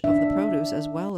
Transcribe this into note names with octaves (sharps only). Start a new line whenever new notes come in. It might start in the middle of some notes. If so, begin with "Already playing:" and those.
D4 E5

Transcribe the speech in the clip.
of the produce, as well